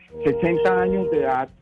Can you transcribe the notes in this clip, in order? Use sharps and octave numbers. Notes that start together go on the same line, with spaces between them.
D#2 A#4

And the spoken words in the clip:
60 años de edad